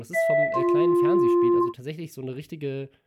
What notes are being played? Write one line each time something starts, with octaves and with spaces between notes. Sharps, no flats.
E5
F4